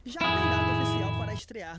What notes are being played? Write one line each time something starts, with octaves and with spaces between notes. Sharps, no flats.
F2 A2 D#3 E4 G#4